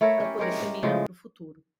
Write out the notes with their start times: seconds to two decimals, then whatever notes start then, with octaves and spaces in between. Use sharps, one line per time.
0.01 A3 E4 A#4 C#5
0.20 C#4 G4
0.39 G#3 G4 A#4 C#5
0.83 A2 C#3 F3 G#3